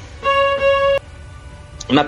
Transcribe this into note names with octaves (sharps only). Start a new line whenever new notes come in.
C#5
C#5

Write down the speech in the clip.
Una